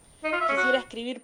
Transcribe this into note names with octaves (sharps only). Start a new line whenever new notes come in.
D#4
F4
E5
C#4
F#4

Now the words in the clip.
Quisiera escribir